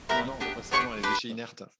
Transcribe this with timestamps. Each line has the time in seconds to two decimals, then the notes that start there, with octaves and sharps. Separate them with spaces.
0.09 B3 E4 G4 A#4 A#5
0.40 B3 D4 G4
0.71 B3 D4 G4 C#5 C#6
1.03 D4 G4 B4